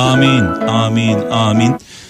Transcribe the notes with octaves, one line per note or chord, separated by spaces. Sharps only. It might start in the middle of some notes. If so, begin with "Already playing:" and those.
E3 C#4 E4 F#6
E6
F#6
E6
A2 A3 C#4 E5
E3 B3 E4 C#5
E5
A2 E3 B3 E4 F#5